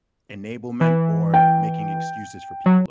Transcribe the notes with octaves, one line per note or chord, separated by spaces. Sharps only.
E3
G5
F#3